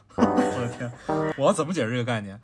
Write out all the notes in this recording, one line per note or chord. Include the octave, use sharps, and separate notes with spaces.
G2 F#3 B3 D#4
D#3 G3